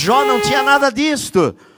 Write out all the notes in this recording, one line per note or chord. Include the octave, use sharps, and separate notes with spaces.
G#4